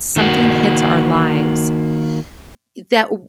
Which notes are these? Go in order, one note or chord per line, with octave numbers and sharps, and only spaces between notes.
D#3 A#3 F#4